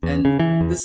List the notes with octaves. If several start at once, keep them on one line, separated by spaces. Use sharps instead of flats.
E2
C#3
E3
E2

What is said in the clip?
and this